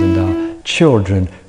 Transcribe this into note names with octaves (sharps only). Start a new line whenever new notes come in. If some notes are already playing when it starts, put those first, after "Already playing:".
Already playing: E4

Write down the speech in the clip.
and our children